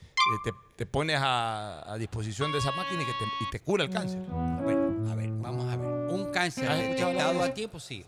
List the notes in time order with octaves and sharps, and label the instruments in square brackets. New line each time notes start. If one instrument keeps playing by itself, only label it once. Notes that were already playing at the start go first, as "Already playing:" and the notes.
[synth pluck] C6 D6
[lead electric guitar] C#4 C#5
[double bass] F#3
E2 B3
C#4 E4
A2
B2
D4
[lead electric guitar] C4